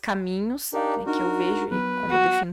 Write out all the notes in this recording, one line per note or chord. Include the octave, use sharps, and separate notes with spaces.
D4 D#4 G4 A#4 F5
D4 D#4 F#4 A#4
F#3 B3 B4
F#4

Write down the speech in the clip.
caminhos né, que eu vejo, e como eu defino